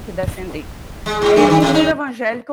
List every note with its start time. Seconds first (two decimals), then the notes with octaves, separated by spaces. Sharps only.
1.06 G#3
1.22 G#2
1.36 F#2
1.50 D#3
1.62 A2
1.74 D#4